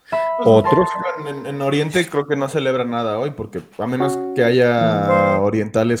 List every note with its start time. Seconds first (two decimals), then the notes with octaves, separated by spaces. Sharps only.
0.12 E5 B5
0.64 A#4 A5 C6
4.00 C#4 F#4
4.79 E3 A#3
5.07 C5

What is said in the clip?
pues, otros. En, en, Oriente creo que no celebran nada hoy, porque a menos que haya orientales